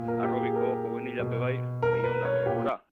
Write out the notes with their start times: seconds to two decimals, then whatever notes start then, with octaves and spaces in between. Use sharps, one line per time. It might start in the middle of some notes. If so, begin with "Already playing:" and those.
Already playing: A#2
0.08 A#4
0.23 G4
0.40 G#4
0.56 A#4
1.19 B2
1.82 A#4
2.04 B4
2.25 C#5
2.46 A#2 G4